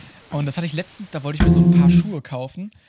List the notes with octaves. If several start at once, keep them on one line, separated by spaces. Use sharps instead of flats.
E2 F3